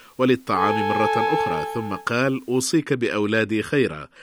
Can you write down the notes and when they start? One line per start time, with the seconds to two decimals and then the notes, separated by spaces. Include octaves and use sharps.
0.55 A4 G#5